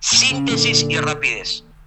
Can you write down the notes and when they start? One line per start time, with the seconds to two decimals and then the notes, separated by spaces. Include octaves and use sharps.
0.12 A#2
0.31 C#3
0.50 A#2 D3